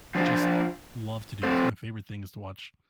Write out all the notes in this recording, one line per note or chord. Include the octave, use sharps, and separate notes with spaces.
F3 D4 F4 C5
A3 C4 A4 C5